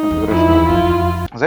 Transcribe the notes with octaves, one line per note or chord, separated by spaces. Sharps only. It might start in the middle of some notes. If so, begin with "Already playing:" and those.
Already playing: D#4
E2
F2 E4
E2
F2 F4